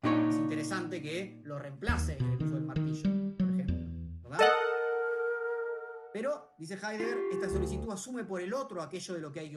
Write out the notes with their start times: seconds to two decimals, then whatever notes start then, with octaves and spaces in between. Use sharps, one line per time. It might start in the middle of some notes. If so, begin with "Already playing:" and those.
0.03 A#2 D4 D#4 G4 C#5
1.89 D#2
2.20 B2
2.40 D#3
2.76 D#3
3.04 G3
3.39 F#3
3.68 E2
4.39 A4 A#4 D#5 F#5
7.00 F4 G4
7.51 D2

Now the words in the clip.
es interesante que lo reemplace en el uso del martillo, por ejemplo, ¿verdad? Pero, dice Heidegger, esta solicitud asume por el otro aquello de lo que hay que